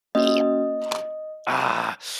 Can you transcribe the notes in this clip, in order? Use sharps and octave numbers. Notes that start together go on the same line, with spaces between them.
A#3 C#4 F#4 D#5